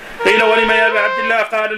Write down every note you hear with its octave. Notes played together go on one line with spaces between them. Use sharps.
A#4
C5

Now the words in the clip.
قيل ولم يا أبا عبد الله؟ قال